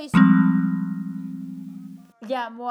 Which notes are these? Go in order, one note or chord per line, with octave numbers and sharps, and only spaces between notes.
F3 G3 G#3 C4